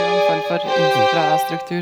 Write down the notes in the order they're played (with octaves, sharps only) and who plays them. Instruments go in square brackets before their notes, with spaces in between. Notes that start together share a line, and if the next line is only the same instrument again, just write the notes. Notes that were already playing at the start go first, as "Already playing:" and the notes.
Already playing: [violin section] G#4 D5 G#5
G4 C5 G5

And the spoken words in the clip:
jo en form for infrastruktur